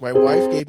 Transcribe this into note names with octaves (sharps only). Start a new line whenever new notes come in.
C4 G#4